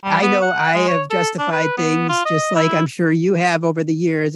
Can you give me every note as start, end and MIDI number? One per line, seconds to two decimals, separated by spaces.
0.04 0.20 55
0.22 0.37 59
0.42 0.71 78
0.75 0.83 56
0.88 1.02 73
1.10 1.30 69
1.39 1.49 62
1.51 1.77 71
1.78 2.08 59
2.09 2.23 65
2.25 2.53 75
2.56 2.82 64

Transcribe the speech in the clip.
I know I have justified things just like I'm sure you have over the years